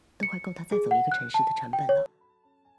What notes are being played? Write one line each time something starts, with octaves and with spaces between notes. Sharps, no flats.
C#7
G#4
F#5
F#6
A5
G5
C#5